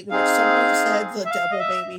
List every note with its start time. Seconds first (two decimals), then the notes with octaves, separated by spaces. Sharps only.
0.11 C4 D#4 G#4 F5
1.25 E5
1.30 F5
1.51 D#5
1.59 E5